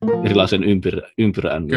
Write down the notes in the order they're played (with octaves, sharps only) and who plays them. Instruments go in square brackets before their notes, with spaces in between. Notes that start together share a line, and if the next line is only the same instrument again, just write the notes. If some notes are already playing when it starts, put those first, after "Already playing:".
[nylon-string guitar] A3
A#4
F3